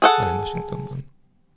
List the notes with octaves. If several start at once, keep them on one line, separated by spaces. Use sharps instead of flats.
G#4 A4 F#5